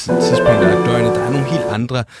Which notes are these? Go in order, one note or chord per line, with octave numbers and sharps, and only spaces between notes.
E2 C3 F3 B4
A4
C5
D5
D2 D3 F3